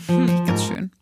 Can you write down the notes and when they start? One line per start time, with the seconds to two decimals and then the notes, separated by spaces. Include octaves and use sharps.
0.09 F3
0.28 F3
0.48 G#2 A#4